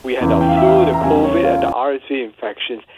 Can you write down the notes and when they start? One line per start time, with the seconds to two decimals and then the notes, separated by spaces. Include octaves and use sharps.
0.21 E2 C#3 E3
0.41 G5
0.49 F5
0.57 E5
0.65 F5
0.94 A#5
1.03 E2 C#3 G3 G#5
1.24 C#5
1.44 F4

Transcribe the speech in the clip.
We had our flu, the COVID, and the RSV infections,